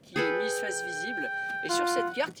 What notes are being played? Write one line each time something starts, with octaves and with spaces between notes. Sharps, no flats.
G#4 A4 B4 G5
F4 F#5